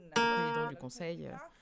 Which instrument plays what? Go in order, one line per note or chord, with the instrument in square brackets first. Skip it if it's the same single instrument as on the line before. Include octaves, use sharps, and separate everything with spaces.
[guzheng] A#3